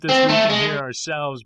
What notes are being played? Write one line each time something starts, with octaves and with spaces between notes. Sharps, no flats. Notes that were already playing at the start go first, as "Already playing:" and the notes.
C4
A3
G#3